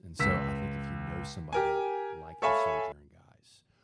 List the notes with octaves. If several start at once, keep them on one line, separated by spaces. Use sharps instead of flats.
C#2 E6 B6
G4 A#4 G#5
A4 C#5 E5 F5 G#5 B5